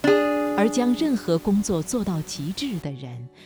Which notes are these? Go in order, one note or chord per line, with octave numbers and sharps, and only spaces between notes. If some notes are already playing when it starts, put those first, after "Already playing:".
D4 G#4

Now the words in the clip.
而将任何工作做到极致的人，